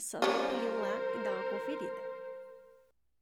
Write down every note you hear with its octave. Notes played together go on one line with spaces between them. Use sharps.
G3 C#4 F4 A#4 C5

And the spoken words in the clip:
só dar um pulinho lá e dar uma conferida.